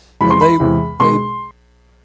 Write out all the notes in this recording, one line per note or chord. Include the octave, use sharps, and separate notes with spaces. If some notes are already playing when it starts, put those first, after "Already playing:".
F2 E3 G#3 B5
C6
B5
E2 C3 E3 G#3
B2 G#3 C6